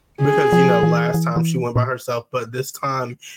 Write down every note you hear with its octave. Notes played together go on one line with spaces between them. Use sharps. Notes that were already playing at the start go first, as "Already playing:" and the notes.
G#4
F3
E3
E3
E3
A#2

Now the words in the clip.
because you know last time she went by herself, but this time